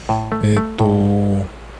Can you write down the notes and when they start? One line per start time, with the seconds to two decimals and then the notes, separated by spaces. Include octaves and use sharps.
0.09 A2
0.32 A3
0.57 A3
0.80 A2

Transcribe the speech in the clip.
えっ、と